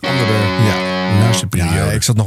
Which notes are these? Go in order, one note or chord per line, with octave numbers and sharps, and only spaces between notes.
F#3 C#4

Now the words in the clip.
andere ja. luisterperiode. ja, ik zat nog